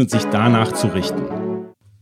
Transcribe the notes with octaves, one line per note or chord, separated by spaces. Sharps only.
D3 G#3 C#4 G#4 B4
B2 F#3 A3 E4
G#3 C#4 E4 B4
F#2 D3 G#3 C#4
A2 F#3 A3